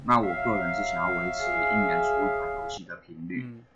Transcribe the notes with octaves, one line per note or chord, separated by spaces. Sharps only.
F#3 E5 F5
G#4